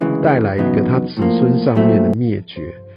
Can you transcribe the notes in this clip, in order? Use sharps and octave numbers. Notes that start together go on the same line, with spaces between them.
D2 C#3 E3 G#3
E2 C#3 F#3 B3 D#4
A2 F3 A#3
B1 A#2 F#3 A3 C4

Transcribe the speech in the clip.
带来一个他子孙上面的灭绝。